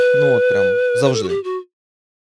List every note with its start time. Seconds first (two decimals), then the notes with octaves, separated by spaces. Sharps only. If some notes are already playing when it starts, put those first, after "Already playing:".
Already playing: B4
1.05 B4
1.13 A4
1.23 F#4
1.28 G4
1.44 F#4